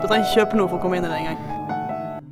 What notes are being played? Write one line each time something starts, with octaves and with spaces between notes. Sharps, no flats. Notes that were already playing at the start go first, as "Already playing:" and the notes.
Already playing: B2 G#3 B3 E5 F#5 G#5
G#3 F#5
G#3 E5
B3
G#3
B2
G#2 A5
A3 A5
G#2 G#5
A3 F#5
A3 E5